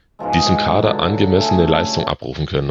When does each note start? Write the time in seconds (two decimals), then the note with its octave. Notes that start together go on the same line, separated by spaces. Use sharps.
0.19 G#2 B2 F3 G#3
0.81 D3 F#3
1.34 C#3 A3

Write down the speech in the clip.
diesem Kader angemessene Leistung abrufen können.